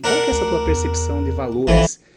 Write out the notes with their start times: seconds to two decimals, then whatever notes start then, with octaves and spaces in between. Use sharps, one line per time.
0.04 D4 A#4 F#5
0.32 D2
0.69 E2
1.67 A1 F2 E3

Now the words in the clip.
qual que é essa tua percepção de valores